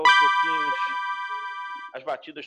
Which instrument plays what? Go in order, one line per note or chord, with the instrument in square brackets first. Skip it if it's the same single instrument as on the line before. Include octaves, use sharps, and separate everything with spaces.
[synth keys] B5 D6 G6